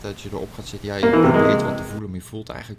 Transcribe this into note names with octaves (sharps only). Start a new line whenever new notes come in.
A#3
E3
C3
G#3